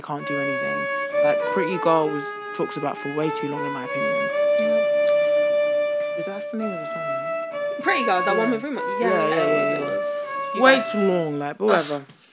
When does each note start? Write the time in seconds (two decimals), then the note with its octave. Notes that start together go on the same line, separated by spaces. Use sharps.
0.21 C#5
1.12 D5
1.43 B4
1.73 A4
2.04 G#4
2.95 G#4
3.25 A4
3.56 B4
3.86 C#5
4.32 D5
6.61 E5
7.52 D5
7.84 C#5
8.14 C#5
8.75 B4
9.05 C#5
9.36 E5
9.81 D5
10.27 C#5
10.73 E5